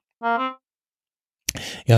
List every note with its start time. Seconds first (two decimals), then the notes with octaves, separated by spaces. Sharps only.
0.23 A#3
0.38 C4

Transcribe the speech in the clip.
ja,